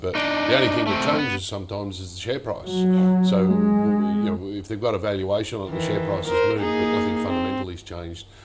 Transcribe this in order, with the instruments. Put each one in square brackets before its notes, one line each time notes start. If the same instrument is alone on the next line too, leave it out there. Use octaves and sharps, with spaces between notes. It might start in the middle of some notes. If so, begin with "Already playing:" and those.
[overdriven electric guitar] D4 D#4
A3 C4
B3
[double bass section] F#3
G#3
[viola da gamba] D#3 E3
A#4 C5
A#3 D#4 G#4
C4